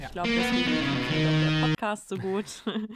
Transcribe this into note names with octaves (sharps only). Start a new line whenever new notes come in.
A#3
B3
B3
D#3
C#3
B2
D#3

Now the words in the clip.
Ja. Ich glaube, deswegen funktioniert auch der Podcast so gut,